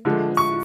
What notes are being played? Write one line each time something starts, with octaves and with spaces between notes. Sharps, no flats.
D3 F3 G#3
C#6